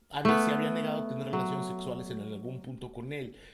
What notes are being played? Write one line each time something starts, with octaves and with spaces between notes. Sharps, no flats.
A3 B3
F#3